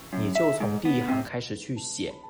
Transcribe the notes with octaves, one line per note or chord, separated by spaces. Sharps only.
F#2
E5
G#2
B3
C3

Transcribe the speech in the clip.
你就从第一行开始去写。